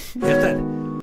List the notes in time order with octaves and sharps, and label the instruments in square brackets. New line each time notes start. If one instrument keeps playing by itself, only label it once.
[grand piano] D#3 G#3 B3 F#4 [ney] C#5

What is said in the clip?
érted?